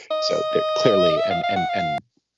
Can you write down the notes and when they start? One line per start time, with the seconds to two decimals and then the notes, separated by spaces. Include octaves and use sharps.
0.11 D#5
1.17 E5
1.30 F5
1.43 F5
1.56 F#5
1.69 F5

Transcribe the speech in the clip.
So they're clearly and and and